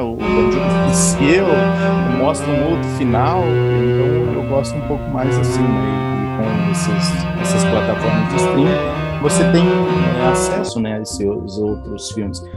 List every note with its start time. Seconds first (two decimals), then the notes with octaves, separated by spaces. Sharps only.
0.20 F#3 G#3
0.51 F3 G3
1.13 E3 F#3
1.44 F3 G3
1.76 F3 G3
2.07 C#3
2.38 D3
2.69 C3
3.01 B2
3.32 B2
4.25 A#2
5.18 B2
5.50 C3
6.43 D#3 F3
7.37 F3 G3
7.99 D#3 F3
8.31 E3 F#3
8.61 D3 E3
8.92 D#3
9.24 F3 G3
9.54 E3 F#3
9.86 D#3 F3
10.17 E3 F#3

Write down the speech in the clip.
O, bandido venceu, mostram um outro final, então eu gosto um pouco mais assim, né? E, e com esses, essas plataformas de streaming, você tem é, acesso, né, a esses outros filmes.